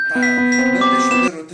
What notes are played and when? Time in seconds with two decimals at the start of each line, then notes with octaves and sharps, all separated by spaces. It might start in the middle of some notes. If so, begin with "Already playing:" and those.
Already playing: G6
0.15 B3
0.23 B6
0.37 B3
0.52 B6
0.59 C4
0.81 C4 D6
1.11 B3 E7